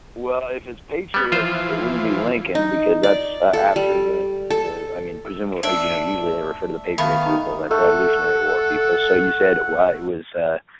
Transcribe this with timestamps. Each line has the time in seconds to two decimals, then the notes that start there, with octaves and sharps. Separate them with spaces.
1.14 G3 B3
1.32 E3 F3 F4 C5
2.55 D#4
3.03 D5
3.53 A4
3.76 G3
4.50 A4
5.25 E6
5.63 A3 D4 D5 E5
6.98 D#3 A3 B3 F5
7.25 D#4
7.71 A3 A4 F#5